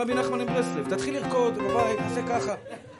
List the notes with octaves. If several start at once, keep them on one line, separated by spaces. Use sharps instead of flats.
C3 C#5
F3 C4
C3
F3 C4
C3 C5
C#5
C5
F3 C4
C3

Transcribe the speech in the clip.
רבי נחמן עם ברסלב, תתחיל לרקוד בבית, תעשה ככה.